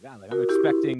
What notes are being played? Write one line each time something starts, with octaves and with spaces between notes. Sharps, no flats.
F#4 A#4
E4 G4
E4